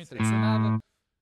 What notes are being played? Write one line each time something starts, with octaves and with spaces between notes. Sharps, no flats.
A2